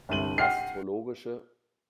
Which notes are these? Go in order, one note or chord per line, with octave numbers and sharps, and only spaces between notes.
G1 C2 D#7 F#7
F#5 G5 F6 C7